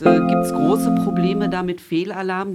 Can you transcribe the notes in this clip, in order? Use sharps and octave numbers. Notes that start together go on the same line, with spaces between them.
F3 A3 C4 F5 D#6